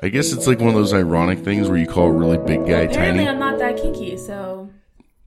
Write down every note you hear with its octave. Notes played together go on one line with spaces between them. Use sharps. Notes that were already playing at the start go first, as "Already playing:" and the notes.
E3 B4
C#5
B3 E4 C#5
B4
E3
B3 E4
E3 C#5
B4 D#5
B3 E4 C#5
B4 D#5
B2 C#5
C#5
A3 D#4
C#5
B2